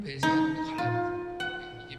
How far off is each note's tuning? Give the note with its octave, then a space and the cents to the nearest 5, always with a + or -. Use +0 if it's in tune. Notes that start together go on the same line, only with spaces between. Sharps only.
D#4 +25
F4 +20
F#5 +20